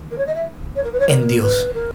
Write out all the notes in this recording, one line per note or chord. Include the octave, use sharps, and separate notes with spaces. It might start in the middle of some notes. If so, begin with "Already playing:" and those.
A#4
C#5
D#5
E5
C#5
A#4
B4
C#5
A#4
B4
A#4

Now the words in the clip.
en Dios.